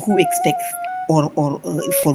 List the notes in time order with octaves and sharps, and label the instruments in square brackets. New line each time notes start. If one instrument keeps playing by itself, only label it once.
[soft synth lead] F#5
F5
F#5
F5
F5
F#5
C#5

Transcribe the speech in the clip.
who expects or, or uh, for